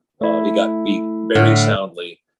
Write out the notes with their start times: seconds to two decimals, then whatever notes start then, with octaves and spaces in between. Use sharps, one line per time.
0.21 A3 E4
1.35 A2 D3 F#5 F6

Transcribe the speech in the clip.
Uh, he got beat very soundly